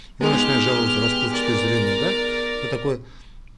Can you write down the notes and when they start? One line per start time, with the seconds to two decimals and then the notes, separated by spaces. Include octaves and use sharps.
0.21 G#3 B3 D#4 G4 F6
1.32 A#4 D5